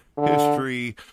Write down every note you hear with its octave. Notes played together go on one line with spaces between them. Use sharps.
D3